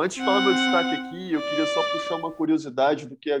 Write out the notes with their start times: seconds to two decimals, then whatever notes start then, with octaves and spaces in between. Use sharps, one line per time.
0.17 C4 F#5
1.38 D5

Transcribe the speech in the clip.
Antes de falar meu destaque aqui, eu queria só puxar uma curiosidade do que a